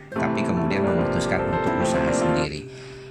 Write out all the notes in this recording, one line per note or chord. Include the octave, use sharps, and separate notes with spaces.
C3 E3 A3
A3
G3
A#3 D4
C3 F3
A4 C5
A4 C5
C4 E4
C3 F3 A3 C4
A3 C4
A#3 D4
F4 A4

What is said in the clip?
tapi kemudian memutuskan untuk usaha sendiri